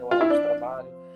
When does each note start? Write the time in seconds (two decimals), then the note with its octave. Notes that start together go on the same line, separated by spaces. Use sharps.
0.11 F4
0.21 E4
0.30 D4